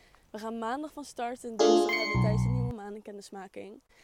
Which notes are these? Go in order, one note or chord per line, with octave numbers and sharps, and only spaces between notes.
A3 D4 F4 G#4
C6 C#7
B1